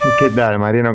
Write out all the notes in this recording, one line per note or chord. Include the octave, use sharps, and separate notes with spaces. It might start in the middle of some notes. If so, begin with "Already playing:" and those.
Already playing: D5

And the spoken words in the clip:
¿Qué tal, Mariano?